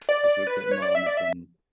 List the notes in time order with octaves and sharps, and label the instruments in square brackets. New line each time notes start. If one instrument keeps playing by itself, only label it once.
[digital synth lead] D5
D5
B4
C#5
D5
E5
D5
E5